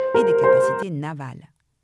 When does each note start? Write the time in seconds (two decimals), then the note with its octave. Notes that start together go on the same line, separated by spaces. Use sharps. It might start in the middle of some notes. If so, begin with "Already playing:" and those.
Already playing: C5
0.14 A#4
0.44 C5